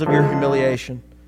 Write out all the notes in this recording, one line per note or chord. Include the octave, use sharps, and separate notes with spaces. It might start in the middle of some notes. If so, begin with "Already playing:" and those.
D3 F3 G#3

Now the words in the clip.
of your humiliation.